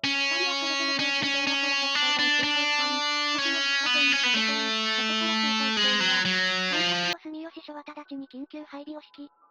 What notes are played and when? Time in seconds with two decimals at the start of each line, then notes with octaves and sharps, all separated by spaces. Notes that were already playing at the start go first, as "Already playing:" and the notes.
0.04 C#4
0.99 C#4
1.23 C#4
1.47 C#4
1.95 D4
2.19 D4
2.43 D4
3.38 C#4
3.86 B3
4.12 C#4
4.24 B3
4.34 A3
5.77 G#3
6.00 F#3
6.25 F#3
6.73 F3